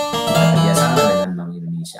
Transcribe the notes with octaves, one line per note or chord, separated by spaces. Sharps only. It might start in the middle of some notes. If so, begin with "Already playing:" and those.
Already playing: D4
A#3
E5
E3 F5
E3
D4 A4
D4 A4